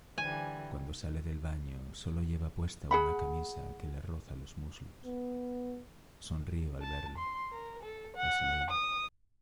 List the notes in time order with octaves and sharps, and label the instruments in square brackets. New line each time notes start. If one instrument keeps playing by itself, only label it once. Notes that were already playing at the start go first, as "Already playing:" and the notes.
[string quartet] D3 E3 G3 [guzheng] G#5
[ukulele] G#4 F#5 B5
[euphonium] B3
[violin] A5
C6
A#4
A4
F#5
D#6